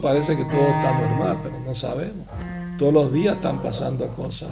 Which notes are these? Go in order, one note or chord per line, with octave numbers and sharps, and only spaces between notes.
D#3
D#3
F3
F#3